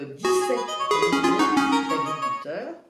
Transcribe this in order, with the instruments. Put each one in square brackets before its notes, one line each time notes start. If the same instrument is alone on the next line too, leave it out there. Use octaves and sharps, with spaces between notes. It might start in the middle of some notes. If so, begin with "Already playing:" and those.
[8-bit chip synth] F#4 [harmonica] G#4
[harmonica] G#4
B4
D#5
C#5
[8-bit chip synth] G#4 [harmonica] B4
[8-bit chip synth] G#4
C#4
[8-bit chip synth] F4 [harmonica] G#4
[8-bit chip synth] D#4 [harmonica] F#4
[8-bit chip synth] C#4 [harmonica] G#4
[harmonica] A#4
C#5
D#5
C#5